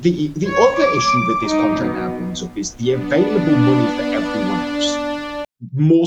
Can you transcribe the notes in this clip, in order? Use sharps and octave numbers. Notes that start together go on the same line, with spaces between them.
C#5
D6
D#4
B2
B3 D4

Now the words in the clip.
the the other issue that this contract now brings up is the available money for everyone else more